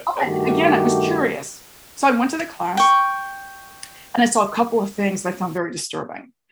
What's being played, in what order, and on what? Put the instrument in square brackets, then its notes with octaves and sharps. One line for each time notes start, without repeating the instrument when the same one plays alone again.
[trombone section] G2 D#3 A3 F#4 G4
[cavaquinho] G5 C#6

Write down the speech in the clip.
Again, I was curious. So I went to the class and I saw a couple of things that I found very disturbing.